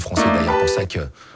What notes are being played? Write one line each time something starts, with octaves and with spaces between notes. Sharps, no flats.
A3 A#3 D4 D#4
G4 B4 A5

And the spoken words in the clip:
Français. D'ailleurs, pour ça que